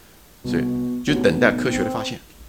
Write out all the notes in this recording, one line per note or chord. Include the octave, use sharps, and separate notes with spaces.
C2 B2
B1 A2 C3 F#3
C4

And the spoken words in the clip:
所以，就等待科学的发现，